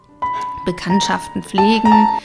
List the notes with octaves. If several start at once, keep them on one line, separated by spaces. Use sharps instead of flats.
B5
A#5
A5
A#5
A5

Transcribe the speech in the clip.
Bekanntschaften pflegen.